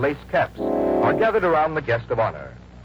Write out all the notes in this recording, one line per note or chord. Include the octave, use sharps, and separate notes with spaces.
F#3 G#3 C4 D4 E4 F#4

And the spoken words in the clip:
lace caps, are gathered around the guest of honor.